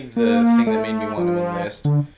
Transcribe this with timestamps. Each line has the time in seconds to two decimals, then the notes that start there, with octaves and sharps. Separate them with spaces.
0.16 A#3
0.67 A3
1.18 F3
1.85 D3